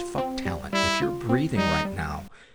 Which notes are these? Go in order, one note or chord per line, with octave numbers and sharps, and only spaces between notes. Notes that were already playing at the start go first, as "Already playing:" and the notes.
Already playing: F4
C4
G3
G3 E4
F4
C4
G3 D#4
G3